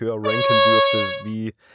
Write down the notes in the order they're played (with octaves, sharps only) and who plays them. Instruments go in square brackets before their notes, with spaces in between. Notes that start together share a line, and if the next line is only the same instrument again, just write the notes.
[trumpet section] C#5